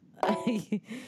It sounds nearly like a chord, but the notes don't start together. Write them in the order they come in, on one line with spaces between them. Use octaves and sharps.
F#3 F3 E4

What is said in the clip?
I